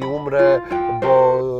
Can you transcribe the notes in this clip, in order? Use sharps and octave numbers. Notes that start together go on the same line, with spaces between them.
B5
F4
F4 G5
F#4 G4 A#4 C5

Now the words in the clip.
i umrę, bo